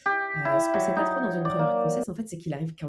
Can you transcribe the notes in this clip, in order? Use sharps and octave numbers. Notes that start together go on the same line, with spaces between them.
G4
E4
F#3
D#4
D5
A#3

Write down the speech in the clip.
ce qu'on sait pas trop dans une première grossesse, en fait, c'est qu'il arrive quand